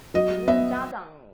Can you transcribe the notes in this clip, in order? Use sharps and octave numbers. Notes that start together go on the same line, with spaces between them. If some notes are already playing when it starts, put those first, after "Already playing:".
F#3 D#5
B3 E5